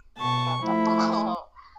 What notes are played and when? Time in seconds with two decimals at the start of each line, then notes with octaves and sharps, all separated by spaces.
0.18 B2 A5 C#6
0.62 F3 A3 E4